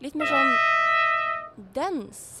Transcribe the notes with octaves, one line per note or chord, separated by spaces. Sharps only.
D#5 E5